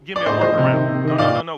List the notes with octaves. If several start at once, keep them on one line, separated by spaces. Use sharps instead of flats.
D5
A2 C5 D#5
F3 C5 D#5
C3
D#3
C3
D#3 D#5
A#2 D5 F5